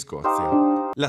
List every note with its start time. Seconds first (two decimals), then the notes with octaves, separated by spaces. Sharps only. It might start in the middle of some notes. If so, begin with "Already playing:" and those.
0.24 D#4 G4 C5 F5
0.52 D4